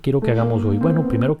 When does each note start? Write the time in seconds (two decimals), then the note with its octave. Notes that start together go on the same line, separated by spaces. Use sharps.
0.22 A3
0.42 A#3
0.81 C4
1.01 B3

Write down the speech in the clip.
quiero que hagamos hoy? Bueno, primero